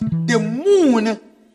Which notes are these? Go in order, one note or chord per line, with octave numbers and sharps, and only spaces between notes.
A3
C#3
E3